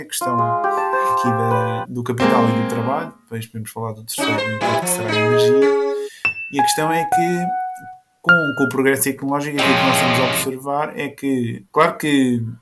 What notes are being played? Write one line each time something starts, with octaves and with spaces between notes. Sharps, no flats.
F4
G#3
G4
A5
C5
G4
B4
G#3 A#3 C4
C#4 D#4 F#4
C5
A2 G3 E4
F3
D#4 G#4
C#4
E7
G#5
F#5
F6
C3 E3 F3 G#3 C#4 D#5 E5 G5